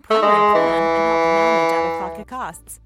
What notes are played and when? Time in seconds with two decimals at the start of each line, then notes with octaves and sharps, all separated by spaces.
0.11 A3
0.23 G#3
0.55 E3